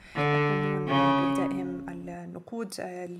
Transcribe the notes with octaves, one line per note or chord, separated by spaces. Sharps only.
D3
C#3